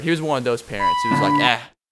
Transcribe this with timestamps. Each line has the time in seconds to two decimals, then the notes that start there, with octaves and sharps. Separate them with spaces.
0.79 B5
1.11 A#2 D3 D4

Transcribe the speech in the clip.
He was one of those parents who was like ah